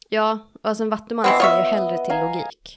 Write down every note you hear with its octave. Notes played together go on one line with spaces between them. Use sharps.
B2 E3 B3 C4
F4 C#5 D#5 E5
F5 G#5 A#5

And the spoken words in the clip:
Ja, alltså en vattuman ser ju hellre till logik